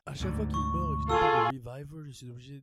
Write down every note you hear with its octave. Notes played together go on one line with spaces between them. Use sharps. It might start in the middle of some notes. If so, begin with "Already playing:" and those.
D2 G#2
C#6
F4 G#4 A4 C#6 E6